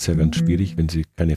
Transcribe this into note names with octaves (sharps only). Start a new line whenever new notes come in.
E3
A#3
E3